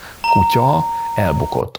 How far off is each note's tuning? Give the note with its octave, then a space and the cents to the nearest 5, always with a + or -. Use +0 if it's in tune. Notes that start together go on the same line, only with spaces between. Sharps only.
A#5 -10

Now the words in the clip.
kutya elbukott.